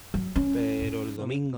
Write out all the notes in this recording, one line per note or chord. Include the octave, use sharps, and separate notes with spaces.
F#3
C#4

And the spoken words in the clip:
Pero el Domingo.